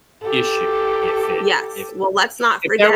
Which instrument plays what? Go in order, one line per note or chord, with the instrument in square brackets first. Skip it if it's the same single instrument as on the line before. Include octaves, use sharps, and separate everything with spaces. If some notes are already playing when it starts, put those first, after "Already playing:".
[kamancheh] G4 A4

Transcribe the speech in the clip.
issue if it Yes. if, well, let's not if there forget.